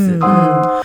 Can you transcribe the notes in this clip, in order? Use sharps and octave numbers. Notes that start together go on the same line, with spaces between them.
D#4 C5 F#5 C6 D#6 E6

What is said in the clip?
嗯，嗯，